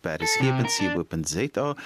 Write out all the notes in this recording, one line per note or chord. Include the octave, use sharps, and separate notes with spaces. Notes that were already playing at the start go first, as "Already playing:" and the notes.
A4
C3
A#4
D4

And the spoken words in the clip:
by rsg.co.za